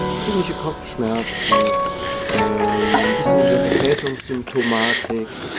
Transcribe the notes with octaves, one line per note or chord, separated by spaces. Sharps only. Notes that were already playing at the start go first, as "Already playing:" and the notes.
Already playing: D2 D3 F#3 B4 B5
C#5 C#6
A4 A5
G#4 G#5
A4
B4
C#3 F#3 C#4 C#5